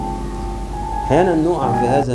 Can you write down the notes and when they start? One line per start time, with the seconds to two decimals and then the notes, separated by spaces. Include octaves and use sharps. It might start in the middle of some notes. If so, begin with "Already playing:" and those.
Already playing: C#3 F3 G#3 C4 D#4 G5 A5
0.73 G#5
0.83 A5
0.92 G#5
1.03 A5
1.12 F#5 G#5
1.62 B2 G3 A#3 D#4 G5
1.73 G#5
1.86 F5 G5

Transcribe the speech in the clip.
أحيانا نقع في هذا